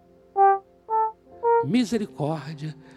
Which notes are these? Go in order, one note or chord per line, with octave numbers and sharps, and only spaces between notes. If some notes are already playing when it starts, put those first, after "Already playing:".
G4
A4
A#4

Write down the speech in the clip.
Misericórdia